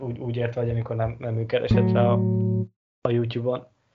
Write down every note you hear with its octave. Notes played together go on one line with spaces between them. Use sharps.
A2 F#3